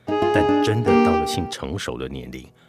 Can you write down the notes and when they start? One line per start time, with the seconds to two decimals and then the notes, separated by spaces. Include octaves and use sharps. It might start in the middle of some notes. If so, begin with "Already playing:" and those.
0.08 D#4 G#4
0.22 F4
0.35 D#4
0.49 D4
0.87 A#3 G4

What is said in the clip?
但真的到了性成熟的年龄，